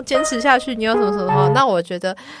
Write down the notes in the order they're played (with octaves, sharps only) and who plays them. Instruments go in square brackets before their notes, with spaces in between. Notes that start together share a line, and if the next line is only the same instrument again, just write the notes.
[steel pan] D#5
G#4
[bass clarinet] C#3 [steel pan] A5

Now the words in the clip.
坚持下去，你要什么什么的话，那我觉得，